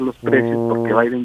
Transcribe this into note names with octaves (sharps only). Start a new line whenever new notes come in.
A#2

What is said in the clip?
los precios porque Biden